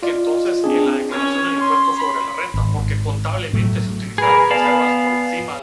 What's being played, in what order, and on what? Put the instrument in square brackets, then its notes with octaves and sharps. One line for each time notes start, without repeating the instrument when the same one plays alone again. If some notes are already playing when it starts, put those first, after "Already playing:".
[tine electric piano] F4 D5 D#5
C4 D4 G#4
[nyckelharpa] C#4 C#5
C6
B5
[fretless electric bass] G#1
A2 F#3 A3
[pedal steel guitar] G#4 A#4 [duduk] B4
[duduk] B3 [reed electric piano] B4 D5 G#5 [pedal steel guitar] F5 A5 B5